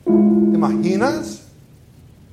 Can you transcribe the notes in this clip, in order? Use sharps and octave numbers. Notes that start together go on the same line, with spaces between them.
G#3 E4 F4